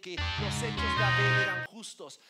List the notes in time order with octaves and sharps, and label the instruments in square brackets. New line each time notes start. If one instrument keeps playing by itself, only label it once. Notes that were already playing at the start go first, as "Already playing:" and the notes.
[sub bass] E2 [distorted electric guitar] D4 G4
[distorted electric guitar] G#2 [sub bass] C#3
[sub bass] D#2 [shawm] C#4 [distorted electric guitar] F#4 C6
[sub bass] B2 [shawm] D#4 [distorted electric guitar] C5 D#5